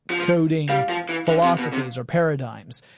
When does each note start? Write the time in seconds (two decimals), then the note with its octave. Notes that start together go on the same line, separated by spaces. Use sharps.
0.10 F3
0.69 G3 F5
0.89 F3
1.09 E3
1.28 D3
1.44 C3
1.58 B2
1.73 C3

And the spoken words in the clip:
coding philosophies or paradigms.